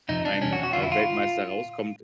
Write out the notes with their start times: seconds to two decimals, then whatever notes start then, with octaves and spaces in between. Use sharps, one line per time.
0.09 F2 C3 F3 D#4
0.25 D4
0.41 E2 B2 C#4
0.53 F#4
0.63 F#4
0.73 F2 D3 F3 F4
0.83 E4
0.92 F4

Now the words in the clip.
ein äh, Weltmeister rauskommt.